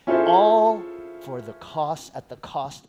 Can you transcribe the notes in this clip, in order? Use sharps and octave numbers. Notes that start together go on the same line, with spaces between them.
C#4 E4 F4 G#4 A4 C5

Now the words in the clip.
All for the cost, at the cost